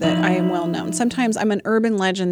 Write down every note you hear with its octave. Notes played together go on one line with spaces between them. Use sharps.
F3 D#4 E4 D5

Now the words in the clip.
that I am well known. Sometimes I'm an urban legend.